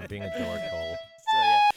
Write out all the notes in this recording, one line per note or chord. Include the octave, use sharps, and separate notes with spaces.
E5
A5
G#5